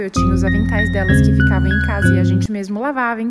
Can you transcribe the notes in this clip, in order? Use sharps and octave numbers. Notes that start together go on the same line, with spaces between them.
G#1 F#2 F3 C4 D#6
A#6
A#6
D#2 C#3 G#3 C4 G#6
F#6
G#6
G#2 F3 C4 F#6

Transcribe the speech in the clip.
Eu tinha os aventais delas que ficavam em casa e a gente mesmo lavava em